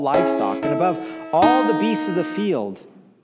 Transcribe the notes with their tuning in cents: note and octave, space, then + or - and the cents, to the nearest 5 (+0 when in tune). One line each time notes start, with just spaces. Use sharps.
C#4 -25 E4 +0 G#4 +20
E4 -35 A4 +0
A#3 +0 D#4 -10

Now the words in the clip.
livestock and above all the beasts of the field.